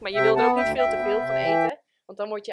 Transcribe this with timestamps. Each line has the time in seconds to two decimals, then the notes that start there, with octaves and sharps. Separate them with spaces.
0.14 C3 E5 G5
0.36 B3 F#5 A5
0.56 D2 E5 G5
0.78 D2 E5 G5
0.99 B3
1.19 C3
1.40 E3